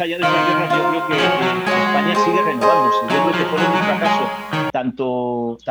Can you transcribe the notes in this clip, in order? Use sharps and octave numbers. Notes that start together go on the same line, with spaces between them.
D#3 F4 C5 F5 A#5
F4 C5 F5 A#5
D#3
F3 F#4 C#5 G#5
F#3
G#3 F#4 C#5 G#5
G#4 C5 D#5
G#4 C5 D#5
F#3 D#4 G#4 C#5
F3
F#3 D#4 G#4 C#5
F#3
G#3
G#3 A#4 C#5 G#5
D#3 A#4 C#5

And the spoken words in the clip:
allá de esas guerras, yo creo que eh, España sigue renovándose. Yo creo que fueron un fracaso tanto